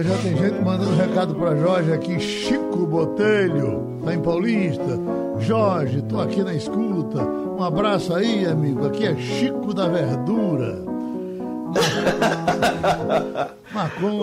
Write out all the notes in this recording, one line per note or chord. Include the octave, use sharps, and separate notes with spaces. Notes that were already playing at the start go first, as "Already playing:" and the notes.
A2
F#3 A3 C4
A2
F#3 A3 C4
G3
C4 E4
G3
C4 E4
G#3
C4 D#4 G#4
G#3
C4 D#4 G#4
B2
G#3 C#4 E4
B2
G#3 C#4 E4
F3
A#3 C#4 F4
F3
A#3 C#4 F4
A2
F#3 A3 C4
A2
F#3 A3 C4
A3
D4 F#4
A3
D4 F#4
F#3
A#3 C#4 E4 G4
F#3
A#3 C#4 E4 G4
B2
G#3 C#4
B2
G#3 C#4
B3
E4 A4 C5 D#5
B3
E4 A4 C5 D#5
F#3
B3 D#4
F#3
B3 D#4
E3
G#3 C4 F4
E3
G#3 C4 F4
E3
G#3 C4 F4 A#4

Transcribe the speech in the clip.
já tem gente mandando recado pra Jorge aqui. Chico Botelho, tá em Paulista. Jorge, tô aqui na escuta. Um abraço aí, amigo. Aqui é Chico da Verdura. Marcon.